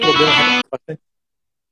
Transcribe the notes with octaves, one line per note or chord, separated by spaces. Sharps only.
F#4
E4
D4
B3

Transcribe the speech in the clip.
problema bastante